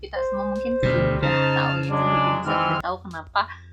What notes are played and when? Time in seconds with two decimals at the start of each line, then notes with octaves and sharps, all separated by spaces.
0.15 C5
0.83 D2 B2 G3
1.22 C#3 D#4 A5 F6
1.90 F#3 G#3 D4
2.45 D#3 E3 G#3 C4 F6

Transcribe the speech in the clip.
Kita semua mungkin sudah tahu ya sebagian besar sudah tahu kenapa